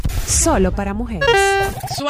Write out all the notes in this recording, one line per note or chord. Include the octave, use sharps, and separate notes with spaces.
C#5
A#4
G4